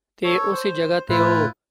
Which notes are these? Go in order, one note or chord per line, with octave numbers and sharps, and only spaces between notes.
A4 C#5
C5
A2 E4 F4 B4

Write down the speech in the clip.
ਤੇ ਉਸੇ ਜਗ੍ਹਾ ਤੇ ਉਹ